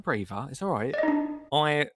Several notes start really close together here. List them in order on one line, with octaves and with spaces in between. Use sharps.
D5 D#5 D#4 D4